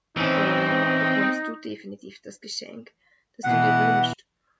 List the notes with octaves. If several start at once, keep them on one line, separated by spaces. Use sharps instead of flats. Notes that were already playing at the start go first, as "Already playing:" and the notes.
E3 C4 C#4 D#4
B2 E3 F#5